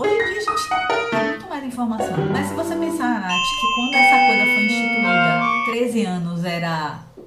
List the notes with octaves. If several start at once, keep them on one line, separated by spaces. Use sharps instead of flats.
G#4
A#6
D#6
F#5
A#4
A3
F#4 C#5
D#3 F#3 G3
G2
E4
D#4
C6 E7 F7 G7
B3 G5 C#7
A#3
C5 F5
C#6 D6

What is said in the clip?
Hoje em dia a gente tem muito mais informação. Mas se você pensar, Nath, que quando essa coisa foi instituída, 13 anos era